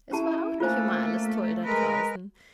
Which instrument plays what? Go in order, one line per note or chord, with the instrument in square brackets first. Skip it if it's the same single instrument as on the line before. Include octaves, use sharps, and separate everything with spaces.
[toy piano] C#4 G4 A5 [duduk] E4
[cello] A3 [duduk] A#3 [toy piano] F4 C5 G#5
[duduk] G#3 [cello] A#4 B4